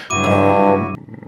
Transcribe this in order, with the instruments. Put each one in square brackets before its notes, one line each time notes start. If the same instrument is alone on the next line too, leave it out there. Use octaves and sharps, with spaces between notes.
[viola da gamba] G2 C#3 F#3 [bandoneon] E4 F#4 [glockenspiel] D6 D#7